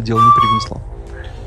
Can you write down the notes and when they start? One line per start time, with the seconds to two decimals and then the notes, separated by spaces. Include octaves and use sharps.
0.16 D6
0.38 C#6